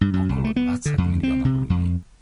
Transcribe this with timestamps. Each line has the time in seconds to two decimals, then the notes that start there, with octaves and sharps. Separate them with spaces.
0.01 G2
0.14 F#2
0.29 C2
0.44 A3
0.56 B3
0.85 D3
0.98 F2
1.23 C4
1.45 C3
1.70 F2